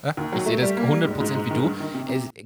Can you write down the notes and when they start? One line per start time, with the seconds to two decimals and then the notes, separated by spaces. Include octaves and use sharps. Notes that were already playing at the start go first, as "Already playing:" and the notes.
0.17 D#2
0.32 F#3
0.46 A3
0.62 G3
0.77 A#3
0.91 G3
1.05 G#2
1.20 G#2
1.35 G#2
1.51 D#3
1.65 G2
1.80 D#3
1.94 C3
2.09 C3